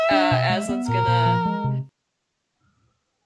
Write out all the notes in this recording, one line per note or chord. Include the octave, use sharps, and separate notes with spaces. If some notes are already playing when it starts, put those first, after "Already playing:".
Already playing: E5
D4
B2
G#3
B3
A#2 A#4
A#2
F3
G#3
C3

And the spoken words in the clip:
uh, Aslan's gonna.